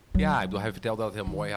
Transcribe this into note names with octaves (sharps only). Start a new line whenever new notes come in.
F#3
D#3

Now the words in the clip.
Ja, ik bedoel, hij vertelde dat heel mooi. Hij